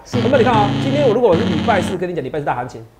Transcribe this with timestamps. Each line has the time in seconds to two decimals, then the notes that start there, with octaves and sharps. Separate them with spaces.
0.13 G#2 B2
0.33 G#2 B2
0.53 A2 C#3
1.32 F#2 A2